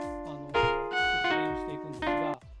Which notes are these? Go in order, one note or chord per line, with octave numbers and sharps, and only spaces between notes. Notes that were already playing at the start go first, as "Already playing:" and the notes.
Already playing: D4 F4
F4 G#4 A#4
F#5
F4
D#4 F#4
D#4
D4 F4